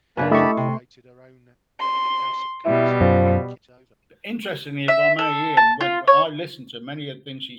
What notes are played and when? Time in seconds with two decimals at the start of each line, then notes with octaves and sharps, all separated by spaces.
0.17 F#2 C#3 A#3 D4 B4
0.31 A3 E4 G4 D#5 A5 B5 C#6
0.57 C3 C6
1.79 C6
2.65 B2 G3 E4
3.01 F#2 F3
4.88 E5
5.19 A4
5.57 A5
5.81 F4
6.08 C#5